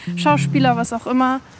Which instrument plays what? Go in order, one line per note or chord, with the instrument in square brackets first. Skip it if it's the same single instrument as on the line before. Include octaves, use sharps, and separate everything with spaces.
[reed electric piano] F3
C#3
F3